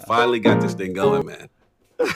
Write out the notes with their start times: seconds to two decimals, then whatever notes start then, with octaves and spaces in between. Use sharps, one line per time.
0.18 A#4
0.45 A#2 F3 G#3 A#4
1.02 C#3 G#3 G#4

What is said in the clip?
Finally got this thing going, man.